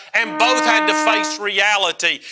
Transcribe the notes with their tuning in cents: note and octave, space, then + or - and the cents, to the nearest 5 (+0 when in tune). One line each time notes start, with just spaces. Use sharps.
D#4 -25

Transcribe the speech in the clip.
and both had to face reality.